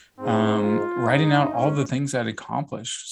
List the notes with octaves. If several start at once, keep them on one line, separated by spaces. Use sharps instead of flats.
G#2 C4
F4
G#2 D#4
G2
G#2 C#4